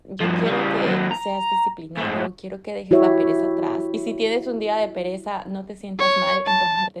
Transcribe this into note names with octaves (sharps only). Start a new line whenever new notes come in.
G2 F3
C#3 G3
D#2 F#3
A#5
G#2 A3
E4 F#4 G4 C#5 E5
C#5
A5